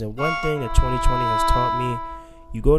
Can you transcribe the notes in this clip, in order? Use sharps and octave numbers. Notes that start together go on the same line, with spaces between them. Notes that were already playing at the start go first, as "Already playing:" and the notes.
F5 C#6
E4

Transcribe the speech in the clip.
in one thing that 2020 has taught me, you go